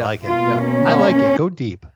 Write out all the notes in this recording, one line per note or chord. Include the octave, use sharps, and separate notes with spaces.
B2 A#3 F4
C#4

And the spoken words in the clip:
I like it. yeah. I like it. Go deep.